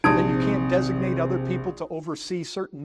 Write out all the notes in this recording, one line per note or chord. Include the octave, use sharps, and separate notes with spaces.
A#1 C3 D#4 D#6 D7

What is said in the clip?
that you can't designate other people to oversee certain